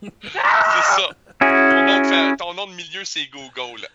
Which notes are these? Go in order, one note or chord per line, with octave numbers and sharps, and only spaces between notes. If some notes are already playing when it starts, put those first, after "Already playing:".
C#4 E4 F#4 G#4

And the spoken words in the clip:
ça. Ton nom, de, fa- ton nom de milieu, c'est Google.